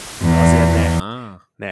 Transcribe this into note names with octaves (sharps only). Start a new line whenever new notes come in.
E2